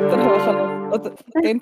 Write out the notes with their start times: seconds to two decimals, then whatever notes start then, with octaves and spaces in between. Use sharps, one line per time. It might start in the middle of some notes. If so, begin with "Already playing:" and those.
Already playing: D3 G3 D4
0.08 F4